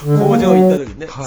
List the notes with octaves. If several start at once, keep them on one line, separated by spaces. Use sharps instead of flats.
D3
G#3
A#3
F#3